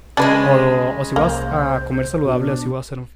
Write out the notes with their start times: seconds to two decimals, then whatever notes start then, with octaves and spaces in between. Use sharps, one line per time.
0.17 C#3 G#3 D4 B4
1.16 C2 A#3 C5
2.26 B2 D4